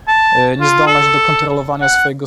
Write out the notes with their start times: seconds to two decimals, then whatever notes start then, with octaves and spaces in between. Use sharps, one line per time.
0.08 A5
0.61 F4
0.87 A4
1.82 F#5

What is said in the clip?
y, niezdolność do kontrolowania swojego